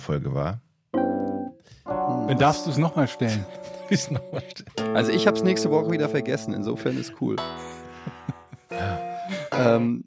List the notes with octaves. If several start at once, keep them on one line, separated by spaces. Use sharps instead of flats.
G2 B3 C#4 E4 C5 G5
F#3 D4 F4
A2 A4
E2 F#4 B4 E5
F3 A#4 F5 D#7
D5 C7
C#3 D#4 B4 C5 F5 G5 D7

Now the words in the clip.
Folge war, Dann darfst du es nochmal stellen. noch mal stellen. Also ich habe es nächste Woche wieder vergessen. Insofern ist cool. Ähm,